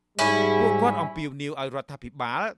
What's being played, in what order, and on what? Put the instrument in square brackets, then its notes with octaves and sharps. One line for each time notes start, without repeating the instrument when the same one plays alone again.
[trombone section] G#2 G3 [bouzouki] C#4 E4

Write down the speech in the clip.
ពួកគាត់អំពាវនាវឲ្យរដ្ឋាភិបាល